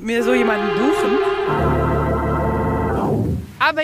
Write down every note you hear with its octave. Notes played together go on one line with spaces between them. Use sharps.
F4 G4 G#4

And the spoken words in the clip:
mir so jemanden buchen. Aber